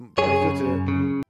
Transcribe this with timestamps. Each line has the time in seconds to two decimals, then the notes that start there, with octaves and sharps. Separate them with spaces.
0.18 F#2 G#4 C#5
0.42 C#3
0.65 F#2
0.88 C#3